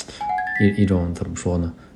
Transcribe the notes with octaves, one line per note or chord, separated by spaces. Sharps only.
G#5
F#5
G#6
A6
B6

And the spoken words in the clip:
一一种怎么说呢？